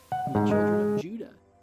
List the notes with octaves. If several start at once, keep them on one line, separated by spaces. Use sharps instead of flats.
F#5
G#2
G#3